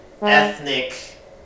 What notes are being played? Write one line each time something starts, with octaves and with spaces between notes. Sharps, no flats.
G#3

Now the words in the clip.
ethnic,